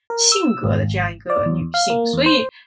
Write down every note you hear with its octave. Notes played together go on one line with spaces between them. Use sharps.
A#4
E6
G#1
D5
E2
F5
A#3
E2
C5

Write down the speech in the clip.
性格的这样一个女性，所以